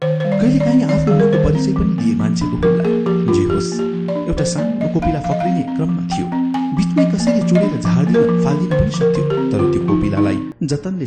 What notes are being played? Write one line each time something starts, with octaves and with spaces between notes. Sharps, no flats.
D#3 C5
G3 C5
D5
D#3
D5
C4
D#3 D5
G3 G#4
A#4
D#3 C5
C4
F3
A#3
F3
D4
F3 A#4
A#3 G#4
F3 G4
D4 F4
F3 G4
A#3
G4
F3
D5
D4
F3 C5
A#3 D5
F3 D#5
D4 F5
F3 F5
D#5
F5
C4
C4
F3
F3 G5
C4
C4 G#5
F3
F3 D#5
A#3
D5
F3
D#5
D4
F3
A#3
A#4
F3
D4
D3 C5
F3
A#4
D3
G4
C4
D3 F4
F3
D#4
D3
D#4
C4